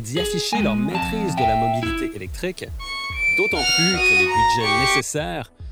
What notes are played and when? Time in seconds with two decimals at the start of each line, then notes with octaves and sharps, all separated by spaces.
0.17 G#4
0.53 G#3 G#5
0.91 F2 A5
1.37 E5 G5
1.83 E4
2.81 C#6
3.16 D7
3.56 F#5 F6
3.97 F#4 D#6
4.30 A#5
4.62 G4 C#6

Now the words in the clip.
d'y afficher leur maîtrise de la mobilité électrique, d'autant plus que les budgets nécessaires